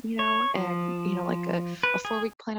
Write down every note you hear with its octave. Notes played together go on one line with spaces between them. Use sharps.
C#5
F3
B4
G#4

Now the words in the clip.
You know and you know like a, a four week plan.